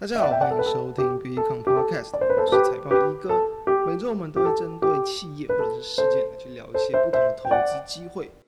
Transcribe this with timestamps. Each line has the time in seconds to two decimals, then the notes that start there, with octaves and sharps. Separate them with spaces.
0.15 E5
0.22 D5 F#5
0.31 E5 G5
0.41 D5 F#5
0.51 A4
0.59 B4
0.66 A4
0.98 G4
1.37 A4
1.67 G4
1.76 A4
2.14 D5
2.21 C5
2.30 B4
2.37 A4 C5
2.48 A4
2.52 G4 B4
2.91 G4 B4
3.29 A4
3.67 G4
4.36 G4
4.45 A4
4.82 G4
5.49 B4
5.59 A4
5.98 A4 C5
6.74 A4 C5
6.94 C5 E5
7.13 C5 E5
7.45 G5
7.51 D5 F#5